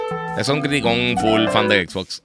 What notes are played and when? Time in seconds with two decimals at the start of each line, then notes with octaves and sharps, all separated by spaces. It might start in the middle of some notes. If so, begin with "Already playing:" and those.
Already playing: A4 B4
0.11 E3
0.47 C4
0.84 F#3
1.17 D4 F#5
1.27 E5
1.36 D5
1.47 C5
1.57 F#4 B4